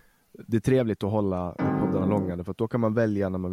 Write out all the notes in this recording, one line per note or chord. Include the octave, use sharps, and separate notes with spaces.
G#2 D3 D#3 F#3 C4 D#4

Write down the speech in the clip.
det är trevligt att hålla poddarna långa för att då kan man välja när man